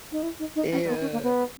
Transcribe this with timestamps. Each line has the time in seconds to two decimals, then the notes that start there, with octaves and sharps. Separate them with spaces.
0.12 D#4
0.23 E4
0.39 D#4
0.56 D#4
0.72 C#4
0.89 B3
1.01 C#4
1.12 A#3
1.23 B3